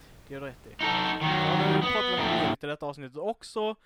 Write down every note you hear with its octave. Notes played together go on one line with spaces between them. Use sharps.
D#4 A4
D#3 F#3
B3
A#2 F#3 D#4 A4 E5 G5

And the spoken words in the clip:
Det gör du rätt i. Ja, nu pratar vi om community i detta avsnittet också.